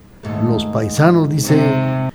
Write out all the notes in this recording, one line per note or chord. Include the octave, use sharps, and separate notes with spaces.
D#2 G#2 A3
C3